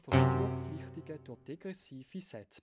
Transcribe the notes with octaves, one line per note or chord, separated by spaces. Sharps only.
F#2 C3